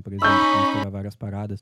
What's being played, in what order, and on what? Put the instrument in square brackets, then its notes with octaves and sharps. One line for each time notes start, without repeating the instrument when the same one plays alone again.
[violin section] C#4 D#4 B5 [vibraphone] C#6 [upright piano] E6 G6